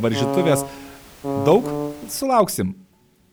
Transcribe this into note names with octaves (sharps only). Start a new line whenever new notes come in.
C#3
C#3
D3